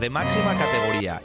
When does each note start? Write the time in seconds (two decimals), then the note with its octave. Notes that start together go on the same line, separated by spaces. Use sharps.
0.17 F#2 C3 F#3 A#3 D#5 B5
0.58 A#4 E5 A5 C6 A6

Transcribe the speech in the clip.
de máxima categoría.